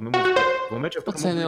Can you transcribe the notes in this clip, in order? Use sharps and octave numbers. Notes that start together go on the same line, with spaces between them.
F#4
F#4
C5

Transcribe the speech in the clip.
my mów... w momencie... Oceny,